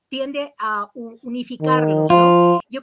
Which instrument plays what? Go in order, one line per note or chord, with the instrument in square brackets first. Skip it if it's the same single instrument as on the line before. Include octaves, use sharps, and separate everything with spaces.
[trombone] D#3
[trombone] F3 [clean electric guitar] F4